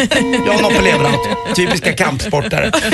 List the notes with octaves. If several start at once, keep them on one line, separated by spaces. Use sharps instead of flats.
C4 A#4 F5 B5